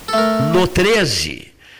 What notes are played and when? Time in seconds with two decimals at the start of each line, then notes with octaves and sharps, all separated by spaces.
0.08 A4
0.13 A3
0.18 A#4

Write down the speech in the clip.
no 13